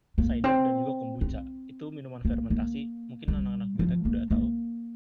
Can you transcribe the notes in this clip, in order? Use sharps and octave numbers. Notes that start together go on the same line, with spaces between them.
A#3
C4
C4
A#3
A#3
G3
F3
A#3
A#3